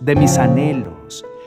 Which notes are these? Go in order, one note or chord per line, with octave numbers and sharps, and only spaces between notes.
C#3 F3 C4 F4 C5 G5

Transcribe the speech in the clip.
de mis anhelos,